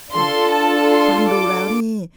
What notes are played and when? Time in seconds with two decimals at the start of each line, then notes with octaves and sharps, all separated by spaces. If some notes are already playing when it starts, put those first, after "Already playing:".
0.12 D4 F4 A4 C6
0.51 A5
0.91 C6
1.30 D6